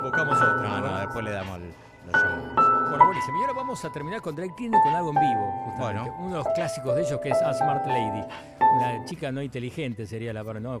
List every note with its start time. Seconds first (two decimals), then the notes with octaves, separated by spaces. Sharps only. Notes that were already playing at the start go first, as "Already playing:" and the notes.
Already playing: E6
0.13 F#6
0.31 E6
0.41 F#6
2.14 F#6
2.57 E6
3.00 B5
4.73 A5
5.16 G5
6.45 E5
6.88 D5
7.31 E5
7.61 G5
7.89 A5
8.61 A5